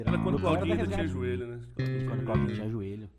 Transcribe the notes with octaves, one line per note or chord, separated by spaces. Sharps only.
A1
F#2
C3
C#2
G#2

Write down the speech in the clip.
Era quando Lucão Claudinho ainda tinha joelho, né? Claudinho Quando o Claudinho tinha joelho.